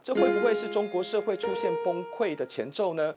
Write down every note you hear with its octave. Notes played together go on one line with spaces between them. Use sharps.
G#3 F4
A#4